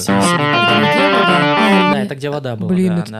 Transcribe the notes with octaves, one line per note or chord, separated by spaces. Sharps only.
G2
F3
D3
F4
D3
D4
G3
F4
D3
D4
G3
D4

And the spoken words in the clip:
с 7 годам. Это не где вода? А, или Да, не- это где вода была, Блин, да, это да.